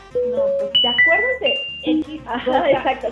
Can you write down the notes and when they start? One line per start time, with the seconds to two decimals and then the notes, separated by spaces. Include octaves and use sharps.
0.15 B4
0.37 C#5
0.75 F#7
0.98 B6
1.46 F7
1.87 D#4